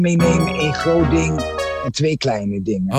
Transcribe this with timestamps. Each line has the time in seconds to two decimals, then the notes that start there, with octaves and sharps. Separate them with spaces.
0.19 D#2 C#3 F#3 B3 C#6
0.39 C#6
0.59 F#5
0.79 E5
0.99 D#2 D#3 A#3
1.38 D#5
1.58 C#5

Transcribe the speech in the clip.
meenemen. één groot ding en twee kleine dingen.